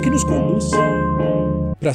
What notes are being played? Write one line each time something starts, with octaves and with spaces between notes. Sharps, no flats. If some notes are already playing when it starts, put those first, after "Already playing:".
Already playing: D#2 D3 F3 G#3 C5
D#2 D3 F3 G#3
D#2 D3 F3 G#3 C5
D#2 D3 F3 G#3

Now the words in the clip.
que nos conduz para